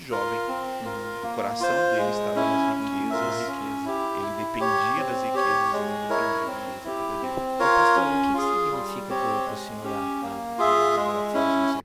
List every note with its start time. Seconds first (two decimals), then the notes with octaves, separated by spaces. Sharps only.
0.11 F4 A#4
0.48 C4
0.85 F4 A#4
1.23 A#3
1.60 F4 C5
1.98 G#3
2.35 C#4 E4
2.72 C#4
3.10 F4 A#4 E5
3.47 C#4
3.85 E4 G4
4.22 E4
4.60 G4 C#5
4.97 C4
5.34 G4 C#5
5.73 G#3
6.09 E4 A#4 C#5
6.47 C4
6.84 E4 G4
7.22 C4
7.60 F4 A#4 C#5
7.96 C#4
8.34 F4 G#4
8.71 G3
9.09 C4 G4 C#5
9.46 G#3
9.84 C#4 G4
10.22 A#3
10.58 F4 G#4 E5
10.96 G#3
11.34 C#4 E4